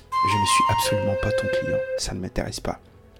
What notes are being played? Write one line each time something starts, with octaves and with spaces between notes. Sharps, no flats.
C6
A#5
C6
A#5
C5